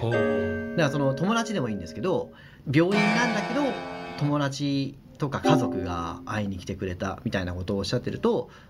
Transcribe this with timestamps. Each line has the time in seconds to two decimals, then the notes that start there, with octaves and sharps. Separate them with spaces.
0.12 A#3 G#4 C#5 D#5 G6
2.92 F2 E3
5.44 C4 F4 G4 D5 F#5 G5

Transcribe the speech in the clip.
ほだからその友達でもいいんですけど病院なんだけど友達とか家族が会いに来てくれたみたいなことをおっしゃってると、